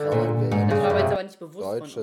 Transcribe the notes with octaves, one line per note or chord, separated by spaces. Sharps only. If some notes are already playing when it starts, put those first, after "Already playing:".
Already playing: D3
A#2
G#2
G2 C#3
F#2
C3